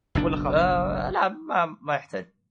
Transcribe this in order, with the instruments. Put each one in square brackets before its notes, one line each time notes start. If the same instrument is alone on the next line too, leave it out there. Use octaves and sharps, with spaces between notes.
[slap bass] F#1 B1 D4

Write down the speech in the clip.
ولا خلاص؟ آه لا ما ما يحتاج.